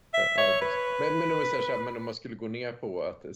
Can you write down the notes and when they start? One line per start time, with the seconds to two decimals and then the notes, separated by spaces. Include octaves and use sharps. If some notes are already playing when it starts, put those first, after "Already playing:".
0.14 E5
0.38 C#5
0.61 B4